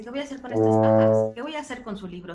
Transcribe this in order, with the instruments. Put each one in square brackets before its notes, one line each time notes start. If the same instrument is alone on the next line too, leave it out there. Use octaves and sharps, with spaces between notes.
[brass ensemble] A2